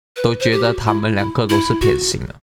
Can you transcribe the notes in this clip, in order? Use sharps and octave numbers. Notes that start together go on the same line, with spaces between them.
B4
C5
G4
F#4
E4
E4
E4
F#4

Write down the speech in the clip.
都觉得他们两个都是偏心的。